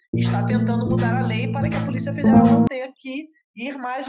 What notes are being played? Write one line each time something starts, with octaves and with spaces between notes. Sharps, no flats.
A#2 F3
A3
A#2 F3
A2 E3
A3
A2 E3 A#3